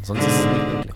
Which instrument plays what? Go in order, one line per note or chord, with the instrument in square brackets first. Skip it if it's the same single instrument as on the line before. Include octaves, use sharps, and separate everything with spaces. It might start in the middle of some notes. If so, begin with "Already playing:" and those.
[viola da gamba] G#2 B2 D3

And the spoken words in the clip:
Sonst ist es nicht möglich.